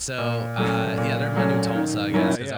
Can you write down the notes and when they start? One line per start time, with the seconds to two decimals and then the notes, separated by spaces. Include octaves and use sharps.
0.18 A#2
0.58 F#3 A3 C#4
0.98 A#2
1.37 F#3 A3 C#4
1.75 D#3
2.14 F#3 A#3 C#4 E4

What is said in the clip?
So, uh, yeah, they're my new Tolsia, I guess, because yeah.